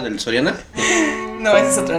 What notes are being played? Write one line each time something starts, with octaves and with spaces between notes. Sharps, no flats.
A3 F#4
C3 C#5